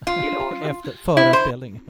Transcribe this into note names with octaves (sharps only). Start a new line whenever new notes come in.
F4
E4
C5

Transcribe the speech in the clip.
I logen. Efter, före en spelning.